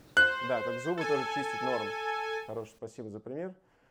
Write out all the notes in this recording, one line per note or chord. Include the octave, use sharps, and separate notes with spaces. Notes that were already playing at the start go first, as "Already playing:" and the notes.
C5 F#6
A4 G#5